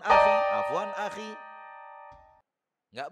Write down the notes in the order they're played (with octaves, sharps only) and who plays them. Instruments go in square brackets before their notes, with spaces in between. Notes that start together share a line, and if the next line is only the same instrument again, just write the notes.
[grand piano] D5 D#5 G5 A5 A#5 D#6